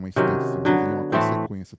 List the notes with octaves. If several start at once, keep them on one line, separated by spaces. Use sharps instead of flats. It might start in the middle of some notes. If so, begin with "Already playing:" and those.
C3 D#3 F#3 C#4
D3 F#3 B3
A2 E3 A3 C4